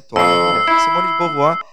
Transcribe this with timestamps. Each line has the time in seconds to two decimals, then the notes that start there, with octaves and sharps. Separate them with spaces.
0.16 F2 E6 C7
0.68 E4